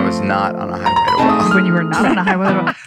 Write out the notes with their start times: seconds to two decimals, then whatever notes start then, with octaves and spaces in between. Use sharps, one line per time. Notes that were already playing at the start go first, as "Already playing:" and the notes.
Already playing: F3 A3 C4
0.86 A#5
0.96 A#5
1.08 B5
1.18 A3 C4 D#4 G#4 A5
1.29 D#6
1.40 D#6
1.51 F6
2.48 E3 G3 B3